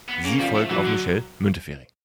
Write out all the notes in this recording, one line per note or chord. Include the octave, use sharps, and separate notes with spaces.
B3
C#3 A#3 C#4
F3 G3 F4
A3
E3 F#3 F#4
D3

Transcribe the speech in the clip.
Sie folgt auf Michelle Müntefering.